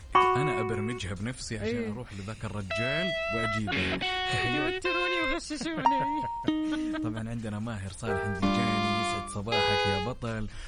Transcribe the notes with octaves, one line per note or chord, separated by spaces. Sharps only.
F#4 B5 C#6 D6
E5
C#3 F#3
F#4
C5
A#5
D#4
G4 A#4 E5
G2 F4 D6
G#4 B4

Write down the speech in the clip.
أنا أبرمجها بنفسي عشان إيه. أروح لذاك الرجال وأجيبها. يوتروني ويغششوني. طبعا عندنا ماهر صالح انديجاني يسعد صباحك يا بطل